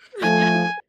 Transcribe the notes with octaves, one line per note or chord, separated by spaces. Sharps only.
F3 A3 G#5